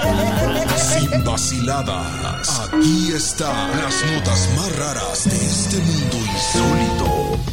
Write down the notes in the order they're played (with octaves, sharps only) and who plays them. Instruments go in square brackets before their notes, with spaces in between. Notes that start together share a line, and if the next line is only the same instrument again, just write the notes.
[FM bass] G2 [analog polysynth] A3 G4 A#5
[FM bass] A#2 [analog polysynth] C#4 G#4 C5
[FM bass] D2 [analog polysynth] C3 E6
[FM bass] E2
[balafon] D#4
[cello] C#4
F#4
F#2
[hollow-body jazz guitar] E2 [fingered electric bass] G2 F3 G#3
[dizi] A5
[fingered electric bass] E2 [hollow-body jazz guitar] F3 A#3
[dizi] G#5